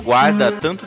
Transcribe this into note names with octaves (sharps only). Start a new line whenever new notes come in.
G#3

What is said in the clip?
guarda tanto